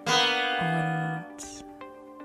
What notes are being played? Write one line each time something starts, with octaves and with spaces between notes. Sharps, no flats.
A#3 B3